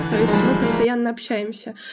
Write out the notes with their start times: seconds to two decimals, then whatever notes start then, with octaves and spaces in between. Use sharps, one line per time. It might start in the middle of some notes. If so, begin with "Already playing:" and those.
Already playing: D3 E3
0.12 D#3 F3
0.28 G#3
0.33 F3 G3
0.62 A#3
0.69 A3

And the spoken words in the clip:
То есть мы постоянно общаемся.